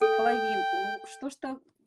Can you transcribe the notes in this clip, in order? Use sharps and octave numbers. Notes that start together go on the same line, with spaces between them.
A4 G5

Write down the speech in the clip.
половинку, ну что ж то